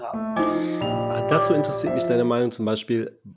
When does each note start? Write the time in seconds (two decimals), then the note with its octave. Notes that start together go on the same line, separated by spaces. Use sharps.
0.13 A3
0.36 F3 D#4 D#5 G#5 D6
0.81 A#1 G3 F7
1.31 C#5 D5 D6
1.86 F3 E5